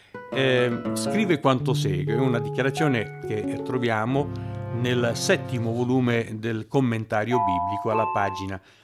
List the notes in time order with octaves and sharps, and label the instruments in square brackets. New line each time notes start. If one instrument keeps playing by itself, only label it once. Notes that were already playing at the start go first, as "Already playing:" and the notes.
[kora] B4
A#2
E5
B4
A2
C#3
[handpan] D3
G#4
F#5
F#4
C#4
A4
[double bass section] C#2 G#2 C3 F3 C4
[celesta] F5 A5 B5
F#4 A5 C6 E7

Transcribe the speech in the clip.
eh, scrive quanto segue, una dichiarazione che troviamo nel settimo volume del commentario biblico alla pagina